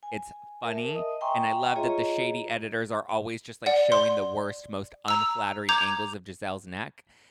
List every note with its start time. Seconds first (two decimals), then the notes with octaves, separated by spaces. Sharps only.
0.03 G#5
0.64 A#4 E5 A5
0.95 D#5 D#6
1.21 E5 G5 G#5 A#5 C6 C#6
1.75 F4 G#4 C#5 D#5 A#5
3.66 D5 F#5
3.92 C6
5.08 A#5 E6
5.69 A#5 D6 G6 G#6 F7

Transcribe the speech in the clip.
It's funny. And I love that the shady editors are always just like showing the worst, most unflattering angles of Gizelle's neck.